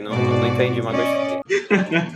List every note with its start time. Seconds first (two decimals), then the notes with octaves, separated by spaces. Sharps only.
0.12 G#2 B2 C4 F#4 D5
0.90 C#4 D5 D#5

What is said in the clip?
Não, não entendi, mas gostei.